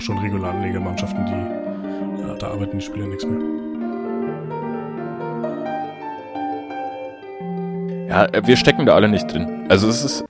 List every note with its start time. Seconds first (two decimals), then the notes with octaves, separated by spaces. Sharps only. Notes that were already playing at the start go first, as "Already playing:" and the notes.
Already playing: A#3
0.10 G3 A5
0.28 A4
0.46 F4 G5
0.62 A#3
0.80 G3 F5
0.98 G3 D#5
1.15 A#3 F5
1.32 F4 D#5
1.50 D4 D5
1.66 G3 D#5
1.84 D4 G4
2.01 G3 D#4
2.19 C5
2.36 C5
2.54 D4
2.71 D4
2.88 C4 D#4
3.05 G4
3.23 A#3 D#4
3.40 D#4
3.58 D#4
3.75 A#3
3.81 F4
3.92 G4
4.05 A4
4.09 A#3
4.22 G4
4.27 D#3 A4
4.44 D#3
4.50 A#4
4.62 A#3 G4
4.73 A4
4.80 D#3
4.97 D#3 F4
5.14 D#3
5.20 A#4
5.32 A#3
5.43 D#5
5.49 D4
5.66 D4 G5
5.84 A4
6.00 A4 A5
6.18 C5
6.35 D4 G5
6.52 A4
6.70 C5 G5
6.87 C5
7.05 C5
7.23 G4
7.40 F3
7.57 G4
7.74 F3
7.91 C5
8.09 F3
8.26 F3
8.44 A#3 G5
8.61 A4 G5
8.79 D#3 F5
8.96 A4 D#5
9.06 F5
9.14 A#3 D#5
9.30 A#3
9.48 A4
9.65 D#4
9.83 A#3 D5
10.00 D4
10.10 A#4